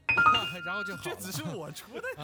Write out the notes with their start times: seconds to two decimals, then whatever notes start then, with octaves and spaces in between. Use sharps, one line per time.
0.09 D#7
0.17 F6
0.26 D#6
0.34 F7